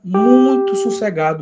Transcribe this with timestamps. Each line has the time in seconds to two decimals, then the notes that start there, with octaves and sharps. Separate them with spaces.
0.14 G4